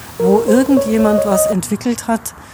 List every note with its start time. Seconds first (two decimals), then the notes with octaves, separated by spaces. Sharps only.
0.20 A#4
0.48 C5
0.77 C#5
1.05 D#5
1.18 C#5
1.32 D#5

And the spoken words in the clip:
wo irgendjemand was entwickelt hat,